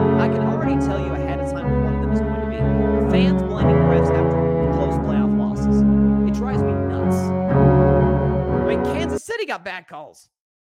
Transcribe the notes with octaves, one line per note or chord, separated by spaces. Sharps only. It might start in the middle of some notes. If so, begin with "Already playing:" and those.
Already playing: F#2 C#3 A3
D2 C#3 C#4
C#2 C#3 B3
A3
C#2 C#3
F#3
E2 C#3 E3
E3
D2 C#3
G#3
C#2 C#3 G#3
F#2 C#3
F#3
D2 C#3
F#3
E2 C#3